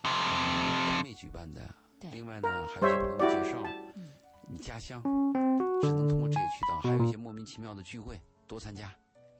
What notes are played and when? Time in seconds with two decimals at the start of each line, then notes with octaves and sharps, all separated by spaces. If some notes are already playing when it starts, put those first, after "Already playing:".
0.05 F2 C3
2.44 A#4
2.82 G3 C5 C#5 E5
3.19 E4 F#4 G4 D5
3.65 A5
5.05 C#4
5.35 C4
5.60 F#4
5.83 D3
6.36 G#5
6.63 B5
6.84 B2
6.99 A#2